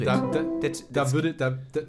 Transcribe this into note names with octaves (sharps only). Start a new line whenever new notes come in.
G3
C4
B4
E4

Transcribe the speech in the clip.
Ey, da, da, der, da, würde, da,